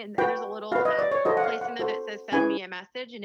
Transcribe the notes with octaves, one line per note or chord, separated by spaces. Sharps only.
F#4 B4 G5
F#4 B4 F5
D#5
D5
C#5
F#4 A4 C5 D#5
F#5
F5
F#5
F#4 A4 C5
C#4 E4 G#4 B4 G#5